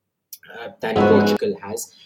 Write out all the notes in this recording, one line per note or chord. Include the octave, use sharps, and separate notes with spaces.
G#2 F3 G#3 B3 D#4 E4 F#4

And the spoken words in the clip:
uh, than Portugal has.